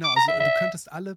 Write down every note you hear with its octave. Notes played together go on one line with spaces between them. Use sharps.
D6
A#5
E5
E5